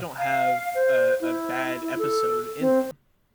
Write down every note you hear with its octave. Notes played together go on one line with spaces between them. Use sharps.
F5
C5
E4
A4
C4